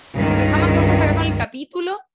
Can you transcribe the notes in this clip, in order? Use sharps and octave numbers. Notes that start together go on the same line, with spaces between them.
C#2 G2 D#3